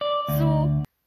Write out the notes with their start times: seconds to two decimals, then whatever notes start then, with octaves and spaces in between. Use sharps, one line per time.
0.01 D5
0.28 D2